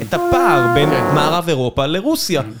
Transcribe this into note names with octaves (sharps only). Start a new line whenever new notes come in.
F4
D2 F#3 A#3 C4